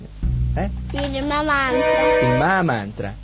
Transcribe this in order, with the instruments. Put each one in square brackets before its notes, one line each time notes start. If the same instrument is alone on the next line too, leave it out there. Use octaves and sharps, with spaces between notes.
[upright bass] B1
[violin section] D#4 B4 D5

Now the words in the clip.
Eh? Il Maha mantra. Il Maha Mantra.